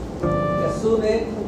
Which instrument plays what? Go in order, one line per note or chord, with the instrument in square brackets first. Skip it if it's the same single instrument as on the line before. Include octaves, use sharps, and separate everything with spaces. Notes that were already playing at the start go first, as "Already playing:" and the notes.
[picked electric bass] G1 D3 F3 [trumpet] D5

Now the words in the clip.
que asume